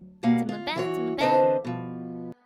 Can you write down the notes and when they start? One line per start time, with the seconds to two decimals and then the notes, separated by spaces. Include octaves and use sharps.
0.23 B2 G3 A#3 F5 F#5
0.49 F4
0.76 E3 F#4 C#5
1.20 D3 C4 B4 C5 D#5 A5
1.65 B2 F3